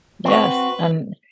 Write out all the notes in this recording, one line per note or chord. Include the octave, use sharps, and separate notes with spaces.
C4 F#4 B4